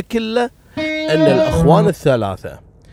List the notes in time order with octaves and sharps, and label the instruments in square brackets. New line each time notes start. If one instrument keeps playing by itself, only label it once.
[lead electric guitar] D#4
[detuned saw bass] F#3
E3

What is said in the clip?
كله أن الأخوان الثلاثة